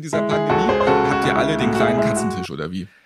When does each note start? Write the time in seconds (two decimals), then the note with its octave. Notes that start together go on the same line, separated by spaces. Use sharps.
0.13 G#3 E4
0.31 E4 G#4
0.50 C#2 F#4 A4
0.69 G#4 C5
0.81 C5
0.87 C#3 F#4 A4
1.12 F#4
1.24 C#2
1.36 E4
1.60 A2 F#4
1.75 F#4
1.80 E4 G#4
1.98 G#3 E4
2.17 F#4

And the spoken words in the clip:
dieser Pandemie, habt ihr alle den kleinen Katzentisch oder wie?